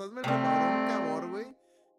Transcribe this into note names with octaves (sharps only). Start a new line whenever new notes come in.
C3 G3 A3 C4